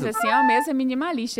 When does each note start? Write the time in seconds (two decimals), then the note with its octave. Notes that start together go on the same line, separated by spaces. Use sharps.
0.14 A4
0.20 F5
0.26 C#5
0.31 A5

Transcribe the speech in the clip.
Dias, assim, é uma mesa minimalista.